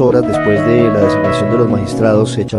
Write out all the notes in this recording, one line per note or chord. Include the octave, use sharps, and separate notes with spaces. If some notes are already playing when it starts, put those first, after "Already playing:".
Already playing: A#3
D#4
E5
D#3 D#5 F#5
D#3 C#5 E5
A#3 C#5 E5
C#5
D#4 B4 D#5
B2 C#5 E5
B2
A#3
C#4
B2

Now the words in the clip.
horas después de la designación de los magistrados hecha